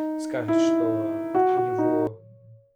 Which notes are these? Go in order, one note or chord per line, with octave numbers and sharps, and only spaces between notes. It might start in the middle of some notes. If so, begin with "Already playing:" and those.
Already playing: D#4
E4
F#4
F#4
D#4